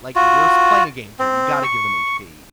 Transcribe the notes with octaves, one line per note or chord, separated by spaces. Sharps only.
F4 F#4
C4
C#6